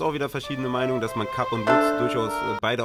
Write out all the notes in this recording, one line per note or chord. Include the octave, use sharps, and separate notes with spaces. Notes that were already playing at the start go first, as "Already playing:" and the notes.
D5
E5
C5
A3 D4 A4
A#4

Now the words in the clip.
auch wieder verschiedene Meinungen, dass man Cup und Woods durchaus äh, beide